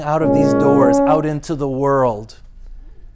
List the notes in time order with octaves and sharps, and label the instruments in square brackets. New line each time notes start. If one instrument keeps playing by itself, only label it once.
[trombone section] A#2 G#3 C#4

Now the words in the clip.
out of these doors, out into the world